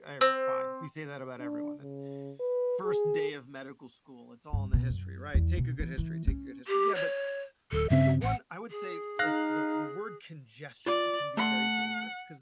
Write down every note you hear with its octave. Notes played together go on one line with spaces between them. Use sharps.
C4
D4
C#3
B4
G#4
G2
B2
F#2
E2
B2
E3
E3
C#4
G4
C#5
D1 A4
G2 C#3 C4 E5
A1 F#5
G#4
D#4 F5 F#6 A#6
F4 D5
A3 F#5 B5 C6